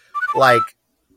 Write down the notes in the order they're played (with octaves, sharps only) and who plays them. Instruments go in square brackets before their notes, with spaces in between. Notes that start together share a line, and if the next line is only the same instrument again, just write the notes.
[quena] D6
F#6
D6
A5
E6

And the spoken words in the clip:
Like